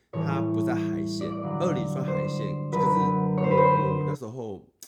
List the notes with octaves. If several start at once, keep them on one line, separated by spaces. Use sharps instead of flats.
A2 E3 G3 C#5
D5
D5
G2 D3 F#3
C5
F#2 D3 F#3 B4
C#5
C5
B4
C5